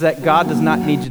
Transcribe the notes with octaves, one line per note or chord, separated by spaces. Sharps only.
F#3
A#3
F#3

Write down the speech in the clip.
that God does not need you